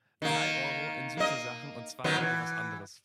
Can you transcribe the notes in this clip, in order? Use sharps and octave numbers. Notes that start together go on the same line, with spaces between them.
D#3 A#3
A#3 D#5
D#3 F#3 B3
E3